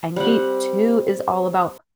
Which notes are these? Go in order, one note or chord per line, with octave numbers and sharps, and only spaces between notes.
G3 C4 F#5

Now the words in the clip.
And gate two is all about